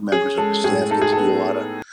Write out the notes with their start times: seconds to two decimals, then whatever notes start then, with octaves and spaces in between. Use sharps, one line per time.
0.12 C#4 G#4
0.38 G#3 A4
0.64 A2 G#4
0.90 D#4 A4
1.01 G#4
1.12 B3 A4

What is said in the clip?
members of his staff get to do a lot of